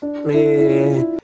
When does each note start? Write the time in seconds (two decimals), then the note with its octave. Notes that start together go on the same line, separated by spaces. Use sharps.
0.02 D4
0.34 E4
0.59 E4
0.66 F4
0.97 E4